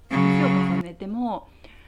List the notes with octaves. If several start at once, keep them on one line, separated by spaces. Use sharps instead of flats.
C#3 F#3